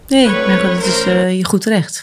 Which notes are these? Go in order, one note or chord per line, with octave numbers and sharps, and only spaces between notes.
D3 F#3 A3 C4 B4 C#5
E3 A3 C#4 A#4 C5